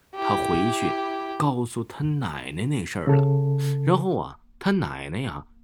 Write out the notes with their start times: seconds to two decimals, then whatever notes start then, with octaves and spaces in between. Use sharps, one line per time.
0.16 E4 G4
3.07 C#3 A4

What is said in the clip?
他回去告诉他奶奶那事儿了，然后啊他奶奶呀